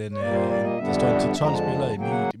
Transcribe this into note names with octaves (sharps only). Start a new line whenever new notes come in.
C#5
A#2 G3 A#3 D5
C5
D5
D#5
F2 D3 G3 B3 D4 E5
F2 D3 F3 G#3 E5
A#5
A5
C#3 F#3 A#3
G5
F#5